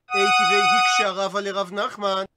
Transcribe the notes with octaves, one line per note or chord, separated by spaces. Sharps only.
F#5 D#6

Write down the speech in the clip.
היטיבי הקשה רבה לרב נחמן.